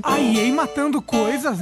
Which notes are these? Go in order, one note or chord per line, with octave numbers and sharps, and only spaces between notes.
C2 G#2 A5
A4 D5 F#5
C#4 D4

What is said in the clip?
A EA matando coisas?